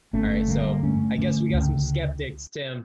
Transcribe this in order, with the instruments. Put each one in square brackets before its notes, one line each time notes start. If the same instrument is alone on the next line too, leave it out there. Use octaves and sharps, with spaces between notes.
[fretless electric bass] G1 A3 C#4
D3 G3 A#3
G2 A3 C#4
D3 A3 C#4
C#2